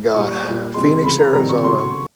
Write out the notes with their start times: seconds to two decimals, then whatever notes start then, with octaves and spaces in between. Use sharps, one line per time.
0.14 A#2 G3 C#6
0.44 G3
0.49 A#2
0.74 C3 F3 G#3 C6
1.03 C#3 E3 A3 B5
1.18 A#5
1.33 C3 D#3 G3 A#5
1.49 C#6
1.64 C#3 F#3 A3 C6
1.78 C#6